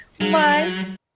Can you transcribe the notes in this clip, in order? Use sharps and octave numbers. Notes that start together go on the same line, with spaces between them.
F#3 G3 G#4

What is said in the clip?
mas